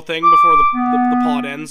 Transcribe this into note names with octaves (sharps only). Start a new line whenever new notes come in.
D6
B3